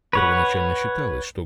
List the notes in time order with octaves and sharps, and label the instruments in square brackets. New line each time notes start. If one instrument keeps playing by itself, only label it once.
[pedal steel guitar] B4 C#5 F#5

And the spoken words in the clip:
Первоначально считалось, что